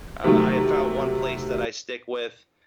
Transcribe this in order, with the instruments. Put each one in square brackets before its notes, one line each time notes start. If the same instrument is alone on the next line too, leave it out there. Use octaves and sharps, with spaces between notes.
[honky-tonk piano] C3 D#3 F#3 A3